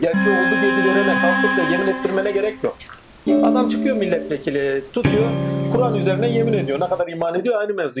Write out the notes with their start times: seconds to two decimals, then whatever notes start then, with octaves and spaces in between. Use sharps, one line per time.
0.14 G3 C4 G#5
3.27 A3 D4 G4 C#5 D5 E5
5.05 C#3 F3 G3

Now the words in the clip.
Gerçeği olduğu gibi görene kalkıp da yemin ettirmene gerek yok. Adam çıkıyor milletvekili tutuyor. Kur'an üzerine yemin ediyor. Ne kadar iman ediyor aynı mevzu.